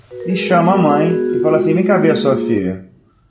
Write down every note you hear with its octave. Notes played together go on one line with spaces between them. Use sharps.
F#4 B4
A#4
G#3 G#4
A#4
B3
F#4
F#4 G#4
B3 F#4
F4
G#3
F#4
A#3
A#3 G#4
F4 G#4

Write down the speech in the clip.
E chama a mãe e fala assim, vem cá ver a sua filha.